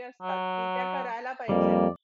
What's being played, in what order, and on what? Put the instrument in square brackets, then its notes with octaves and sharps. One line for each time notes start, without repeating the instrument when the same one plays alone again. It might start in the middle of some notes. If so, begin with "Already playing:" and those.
[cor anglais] F#3
[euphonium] F2 [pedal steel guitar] G3 A#3 [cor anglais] D5